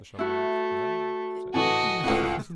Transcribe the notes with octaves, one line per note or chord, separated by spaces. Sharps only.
A3 E4 F#4
A2 E3 F#4 D#5 A5
C#2 A2 F#5 C#6